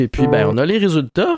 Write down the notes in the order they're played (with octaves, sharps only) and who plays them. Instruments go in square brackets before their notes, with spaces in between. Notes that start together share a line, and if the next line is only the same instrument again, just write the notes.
[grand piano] D3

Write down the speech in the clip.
Et puis, ben, on a les résultats.